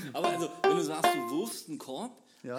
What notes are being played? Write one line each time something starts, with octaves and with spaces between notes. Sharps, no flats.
F4
G4
F4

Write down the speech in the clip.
Aber also, wenn du sagst, du wirfst einen Korb, Ja.